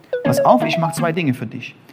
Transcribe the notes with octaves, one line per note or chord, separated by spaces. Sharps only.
B4
D#3 A#3 C#4 C#5
C#5
D#5
D#3 A#3 D#4 E5
E5
G#5
D#3 A#3